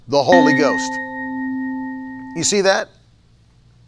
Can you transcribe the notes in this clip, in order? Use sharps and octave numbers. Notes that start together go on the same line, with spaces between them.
C4 A5 A#6